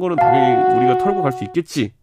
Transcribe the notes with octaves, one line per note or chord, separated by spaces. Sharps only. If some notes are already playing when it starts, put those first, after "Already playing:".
F#4 F5 A5